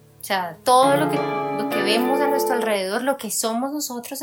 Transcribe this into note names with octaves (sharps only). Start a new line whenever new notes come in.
D3 F3 C#4 G#4
E4 D5
G#3 B3 F4 A4 D5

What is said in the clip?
O sea, todo lo que, lo que vemos a nuestro alrededor, lo que somos nosotros